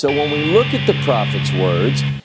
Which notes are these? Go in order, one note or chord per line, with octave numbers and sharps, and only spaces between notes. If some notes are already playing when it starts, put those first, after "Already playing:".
C#2 G4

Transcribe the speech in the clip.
So when we look at the prophets' words,